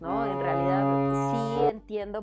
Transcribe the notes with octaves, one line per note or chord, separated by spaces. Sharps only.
C#3
D3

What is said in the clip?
¿no? En realidad sí entiendo